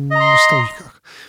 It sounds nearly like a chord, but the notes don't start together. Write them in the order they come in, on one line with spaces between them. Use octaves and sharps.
D#5 A#5 C6